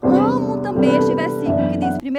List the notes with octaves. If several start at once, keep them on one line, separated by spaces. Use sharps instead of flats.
E2 C3 G3 B3 D4 C5
C3 E3 G3 B3 D4 A4
B4
A4
B4
F#2 E3 B3 D4 E5
F#5